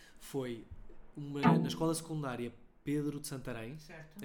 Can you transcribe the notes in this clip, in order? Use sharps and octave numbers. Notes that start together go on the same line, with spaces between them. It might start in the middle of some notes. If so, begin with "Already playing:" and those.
E3 F#3 A#3 B3 A4